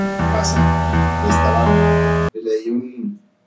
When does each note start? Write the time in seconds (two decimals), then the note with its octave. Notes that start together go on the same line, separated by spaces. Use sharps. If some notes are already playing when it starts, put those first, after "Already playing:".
Already playing: G3
0.19 E2
0.56 E2
0.93 E2
1.30 E2
1.66 G#3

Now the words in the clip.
pasa, estaba, leí un,